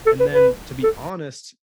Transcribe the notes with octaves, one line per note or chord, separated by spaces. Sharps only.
A4
B4
B4
A4